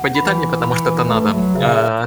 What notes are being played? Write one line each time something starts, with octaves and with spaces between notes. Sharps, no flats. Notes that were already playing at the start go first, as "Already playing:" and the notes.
Already playing: F#5
E3 B5
B5
A3 B4
F#3
C#3 E5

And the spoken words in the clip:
подетальнее, потому что это надо. А,